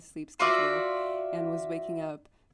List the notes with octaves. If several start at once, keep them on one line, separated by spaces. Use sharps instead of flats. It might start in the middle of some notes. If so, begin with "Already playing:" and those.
F4 F#4 D5 E5